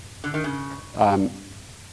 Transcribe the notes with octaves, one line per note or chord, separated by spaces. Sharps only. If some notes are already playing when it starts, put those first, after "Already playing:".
D3
D#3
C#3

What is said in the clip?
Um,